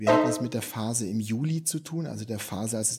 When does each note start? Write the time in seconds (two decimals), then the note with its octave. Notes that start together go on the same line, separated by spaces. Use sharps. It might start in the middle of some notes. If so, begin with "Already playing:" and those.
0.07 D#4 A4 C5 D#5 E5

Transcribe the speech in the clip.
Wir hatten es mit der Phase im Juli zu tun, also der Phase, als es